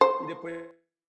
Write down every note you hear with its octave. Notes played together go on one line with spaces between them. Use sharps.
C5